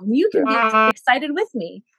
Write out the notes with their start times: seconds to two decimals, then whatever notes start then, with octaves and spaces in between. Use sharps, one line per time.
0.46 A3
0.54 A#3
0.63 A3
0.73 A3